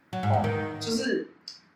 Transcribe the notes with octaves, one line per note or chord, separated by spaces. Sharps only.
F#3
G#2
E2
D#3